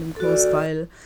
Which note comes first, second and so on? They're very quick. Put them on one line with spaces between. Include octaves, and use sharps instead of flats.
A4 F#4 D5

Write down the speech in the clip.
dem Kurs, weil